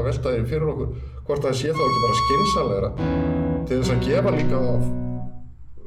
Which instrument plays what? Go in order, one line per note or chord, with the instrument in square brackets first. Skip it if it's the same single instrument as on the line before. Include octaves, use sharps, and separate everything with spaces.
[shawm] C#6
[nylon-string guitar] E2 D#3 E3 B3 C#4
B2 F#3